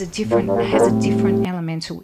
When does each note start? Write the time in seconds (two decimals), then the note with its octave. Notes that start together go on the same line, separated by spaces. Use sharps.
0.23 A2
0.31 A#2
0.39 G3
0.48 G2
0.56 A#2 G4
0.72 A2 C4
0.80 A#2
0.88 A2
1.05 G3
1.21 G4